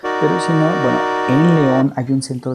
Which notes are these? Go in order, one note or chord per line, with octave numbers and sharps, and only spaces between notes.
D#4 F#4 A#4 D5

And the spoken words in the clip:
Pero si no, bueno, en León hay un centro